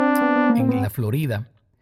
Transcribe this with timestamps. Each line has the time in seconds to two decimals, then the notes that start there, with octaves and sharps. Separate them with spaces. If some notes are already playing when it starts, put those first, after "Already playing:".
Already playing: C4 D4
0.21 B3
0.35 B3
0.49 A#3
0.60 C4
0.69 B3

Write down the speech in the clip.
en la Florida.